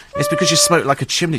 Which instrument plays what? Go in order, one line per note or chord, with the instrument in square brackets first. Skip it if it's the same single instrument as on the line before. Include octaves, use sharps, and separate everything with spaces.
[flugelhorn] D5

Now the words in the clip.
It's because you smoke like a chimney.